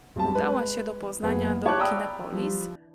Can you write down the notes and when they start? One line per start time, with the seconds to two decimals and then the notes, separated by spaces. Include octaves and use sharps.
0.15 B1 G2 C4 G4 A5
0.35 G#3 B4
1.23 F#1 A#3 B3 G#4 B4
1.65 G4 C#5 A5 D6 F#6
1.78 D5 G5 A#5 B5 D#6 E6
2.32 F3 G3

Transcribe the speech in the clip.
udała się do Poznania do Kinepolis,